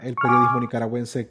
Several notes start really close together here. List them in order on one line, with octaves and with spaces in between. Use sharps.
C#6 F6 G#5 D6